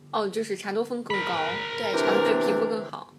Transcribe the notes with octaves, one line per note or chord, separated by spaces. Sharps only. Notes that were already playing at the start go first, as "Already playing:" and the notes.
A#4 B5
C3 E3 D4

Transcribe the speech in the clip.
哦，就是茶多酚更高，对，茶多酚对皮肤更好。